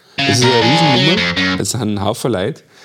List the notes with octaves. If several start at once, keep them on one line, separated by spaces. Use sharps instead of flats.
C#3
A#2 A#4
D4 G#4
F#3
F2
F#2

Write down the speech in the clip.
Es ist eine Riesennummer, es sind ein Haufen Leute.